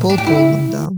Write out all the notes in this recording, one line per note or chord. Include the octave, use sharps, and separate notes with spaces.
D4
G4
E4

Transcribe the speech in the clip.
Пол Полман, да.